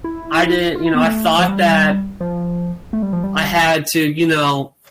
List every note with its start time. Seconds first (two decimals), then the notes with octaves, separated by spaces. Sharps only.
0.04 E4
0.75 F4
0.85 E4
0.94 B3
1.04 A3
1.38 F3
1.48 G3
2.21 F3
2.93 A3
3.02 G3
3.13 F3
3.24 G3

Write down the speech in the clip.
I didn't, you know, I thought that I had to, you know,